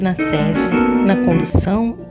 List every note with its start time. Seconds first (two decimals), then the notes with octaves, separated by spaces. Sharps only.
0.19 D#4 A4 D#5
0.35 G#3 D4
0.55 A#3 C#4 F#4 A4
0.71 A#3 B3 D#4 F#4 A4 A#4
1.10 B3
1.31 C#3 F#3 A3